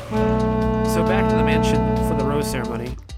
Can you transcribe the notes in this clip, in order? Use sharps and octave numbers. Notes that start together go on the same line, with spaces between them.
B1 A3